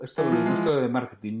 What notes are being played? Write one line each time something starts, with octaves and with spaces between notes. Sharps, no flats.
E3
F3
G#3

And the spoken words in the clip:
Esto es lo mismo, esto de marketing.